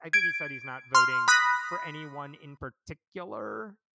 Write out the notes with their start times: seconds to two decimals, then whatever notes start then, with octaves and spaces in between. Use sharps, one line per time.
0.13 G#6 D7
0.95 C6 F6
1.28 B5 D#6 F#6 A#6 B6